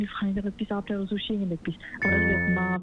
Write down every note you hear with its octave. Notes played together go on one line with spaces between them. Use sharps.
F2 A6 C#7